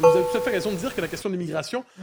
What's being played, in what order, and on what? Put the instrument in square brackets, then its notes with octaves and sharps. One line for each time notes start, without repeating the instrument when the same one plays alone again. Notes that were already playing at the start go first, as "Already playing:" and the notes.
[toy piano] B4 A5 C#6